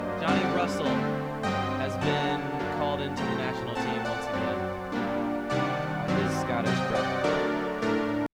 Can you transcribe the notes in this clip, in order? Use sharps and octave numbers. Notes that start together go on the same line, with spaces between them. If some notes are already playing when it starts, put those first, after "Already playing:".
Already playing: G2 F#3 A#3 D4 C5 D#5
F#2 D3 G3 C4 D5 F#5
D3 A3 C4
G2 F#3 C4 D#5 G5
D3 F#3 A#3 D4 F#5 A5
F#2 F#3 A#3 D4
A2 F#3 A3 C4 G5 A#5
A#2 A3 C4 F#5 A5
D5 F#5
F#2 F#3 C4
A#2 G3 A#3 D4
C3 D#3 G3 D4 D5 F#5
G2 D#3 F#3 C4
C3 F#3 C4 D#5 G5
D5 F#5
D3 F#3 A3 D4 A#4 D5
A2 A3 D4 A#4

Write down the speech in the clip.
Johnny Russell has been called into the national team once again by his Scottish brethren.